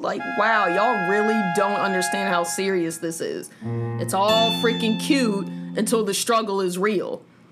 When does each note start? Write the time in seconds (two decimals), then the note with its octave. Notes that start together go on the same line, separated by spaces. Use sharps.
0.20 F5 G#5
3.62 A#2
4.28 F3 C4 A5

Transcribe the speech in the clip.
Like, wow, y'all really don't understand how serious this is. It's all freaking cute until the struggle is real,